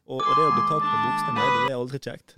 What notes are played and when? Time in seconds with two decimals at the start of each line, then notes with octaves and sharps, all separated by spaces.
0.20 G#5 C6 D6
0.49 D#2 G#3
0.80 D4 A5
1.36 B4 D#6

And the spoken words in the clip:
Og, og, det å bli tatt med buksene nede, det er aldri kjekt.